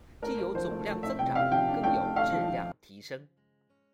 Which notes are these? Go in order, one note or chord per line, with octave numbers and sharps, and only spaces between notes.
A3 A#4
A3
F3 C5
A3
A3
A3 E5
C3 G5
C3 F5
F3 G5
D4
A3 G5
A3
A3 F5
F3
F3